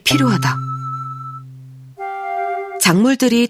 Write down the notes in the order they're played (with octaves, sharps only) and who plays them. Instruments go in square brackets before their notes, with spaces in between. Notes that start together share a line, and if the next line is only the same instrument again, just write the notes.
[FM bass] C3 [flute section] E6
[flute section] G4 F5